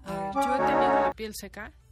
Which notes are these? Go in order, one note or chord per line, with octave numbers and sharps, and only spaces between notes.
G3
C#4 D6
D3 A3 C#4 D#4 F#4 C#5